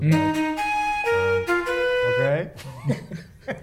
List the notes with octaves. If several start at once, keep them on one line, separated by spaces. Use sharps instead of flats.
D#4
D#4
G#5
A#4
F4
B4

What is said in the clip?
like, ehm, Oké.